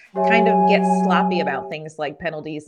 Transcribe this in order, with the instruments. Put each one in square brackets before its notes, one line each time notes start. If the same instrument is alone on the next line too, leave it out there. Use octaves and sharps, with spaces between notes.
[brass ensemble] F#3 [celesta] G4 C#5 E5 [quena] G#5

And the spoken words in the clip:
kind of get sloppy about things like penalties.